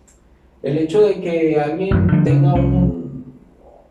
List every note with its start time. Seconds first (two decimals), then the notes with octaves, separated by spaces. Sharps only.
1.91 A1 F#2 D#3
2.12 D3 F3 G3 A3
2.26 C#3 D4
2.55 C2 F3 C#4